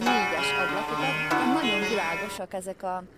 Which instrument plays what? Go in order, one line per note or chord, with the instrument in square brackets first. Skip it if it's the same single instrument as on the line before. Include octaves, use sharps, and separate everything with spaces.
[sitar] F#3
[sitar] G3 [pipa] F#4 G#4
[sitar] C#3
D3
D3
D#3
[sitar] D3 [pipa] E4 F#4
[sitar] G#3
F#3
G3